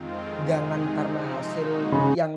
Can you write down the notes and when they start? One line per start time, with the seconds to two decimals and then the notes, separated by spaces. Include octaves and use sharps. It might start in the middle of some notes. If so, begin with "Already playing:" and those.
Already playing: F2 D#3 G#3 C4 F4
0.27 C3 D#3 G#3 D#4 G#4
0.82 C3 F3 C4 D#4
1.37 A#2 G#3 D#4 F#4
1.92 C#3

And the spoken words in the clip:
Jangan karena hasil yang